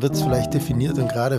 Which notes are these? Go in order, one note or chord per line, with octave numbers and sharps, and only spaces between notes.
D#3 G3
G5
D#2 E5
C#3 E3
D#2
C#3 E3
E5